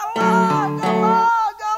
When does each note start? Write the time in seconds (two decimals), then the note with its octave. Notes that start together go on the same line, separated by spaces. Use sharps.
0.16 F#3 A3
0.50 D3
0.83 F#3 A3